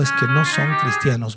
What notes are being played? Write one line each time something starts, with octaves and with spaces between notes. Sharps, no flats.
C#4
C#4
F4
D#4
G4
G#4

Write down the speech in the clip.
es que no son cristianos